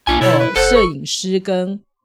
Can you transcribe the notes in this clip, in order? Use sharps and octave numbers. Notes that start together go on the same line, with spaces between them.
B1 A#3 D4 F4 G#5
B2 E4 A4 C#5
B4
F1 A4 C5 F#5
C#6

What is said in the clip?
呃摄影师跟